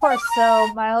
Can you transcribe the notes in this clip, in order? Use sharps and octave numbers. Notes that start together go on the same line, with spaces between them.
G#5
F#5
D6
F6
A#5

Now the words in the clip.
course. So, Mile